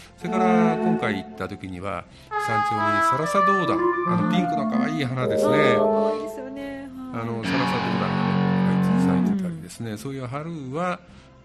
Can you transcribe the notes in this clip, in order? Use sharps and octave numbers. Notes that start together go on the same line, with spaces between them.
A3 F#4
G#4
E4
D5
E4
F4
D6
F3
D4
F5
A3
B3
D#2 G#3
A3
F#2 C#3